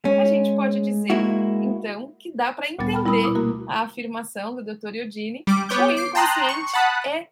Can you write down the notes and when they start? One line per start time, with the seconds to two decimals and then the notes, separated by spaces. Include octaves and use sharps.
0.05 G#3 C#4
1.10 A#3 E4 F#4
2.79 D2 A#2 G3 B3 A6
2.93 G5 A5 B5 F6
3.06 G3 E4 A#4 B5 D#6 E6
3.24 B2 E4 D6 D#6
3.35 A3 A#3 F#4 A#4
5.47 G3 D6
5.69 B3 C#5 D6 G6
5.97 D6 C7
6.15 G5 A5 A#5 C6 D#6 F#6
6.49 C#6
6.73 F#5 A5 B5 D#6 F#6